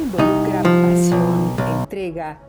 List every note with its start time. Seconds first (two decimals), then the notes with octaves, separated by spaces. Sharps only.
0.18 C2 D#4
0.65 F3
1.12 B1
1.58 B1